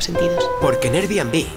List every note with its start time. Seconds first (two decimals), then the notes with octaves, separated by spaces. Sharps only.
0.15 C5
0.37 B4
0.61 C5